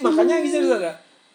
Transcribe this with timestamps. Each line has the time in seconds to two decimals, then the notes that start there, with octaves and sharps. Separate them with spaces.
0.04 F4
0.10 D#4
0.18 F4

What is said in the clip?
Makanya gini saudara.